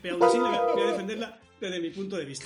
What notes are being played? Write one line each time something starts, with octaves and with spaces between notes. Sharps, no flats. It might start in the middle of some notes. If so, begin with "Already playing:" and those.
F4 A#4 B4 F5 B5 D#6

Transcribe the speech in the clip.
Pero aún así le voy a, voy a defenderla desde mi punto de vista.